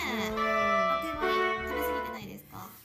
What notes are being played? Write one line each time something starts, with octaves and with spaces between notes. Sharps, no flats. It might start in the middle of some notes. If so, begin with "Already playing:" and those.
D5 E5
A3 F#4
A3 F4 B4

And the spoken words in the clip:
え。うん。あっという間に食べ過ぎてないですか？